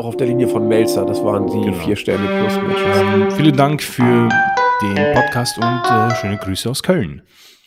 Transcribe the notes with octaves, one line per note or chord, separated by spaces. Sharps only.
D#3 C4 D4 F4
A2 B3 C4 D#4 F#4 A#4
G3
G3
A#1
G5
B4
D3
G#5
F4
F#4
E5